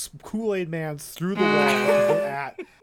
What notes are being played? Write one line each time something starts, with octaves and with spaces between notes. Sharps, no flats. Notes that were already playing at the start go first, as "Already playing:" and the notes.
G#3 F#4
D5